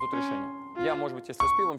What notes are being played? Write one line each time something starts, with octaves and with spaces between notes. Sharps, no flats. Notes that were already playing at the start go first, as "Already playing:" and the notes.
Already playing: C6
C#4
F4
C#6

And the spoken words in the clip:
тут решения. Я, может быть, если успею, вам